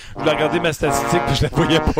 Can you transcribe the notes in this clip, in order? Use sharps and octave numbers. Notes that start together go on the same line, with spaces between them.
G2 A#2
A#2 C#3
B2 D#3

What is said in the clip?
Je voulais regarder ma statistique puis je la voyais pas.